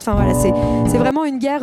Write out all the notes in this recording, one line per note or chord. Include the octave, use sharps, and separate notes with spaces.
C3
B2 G#3 B3 D4 F#4
A#2
A#2
D#3
E3 G3 B3 D#4